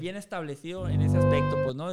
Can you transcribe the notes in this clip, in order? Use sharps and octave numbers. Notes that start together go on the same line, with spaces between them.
G1
C5